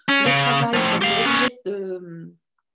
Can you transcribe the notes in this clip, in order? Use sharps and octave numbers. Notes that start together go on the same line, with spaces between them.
C#4
C#3
A2 F3
G4 F5
B3 C#4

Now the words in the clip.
le travail comme objet de,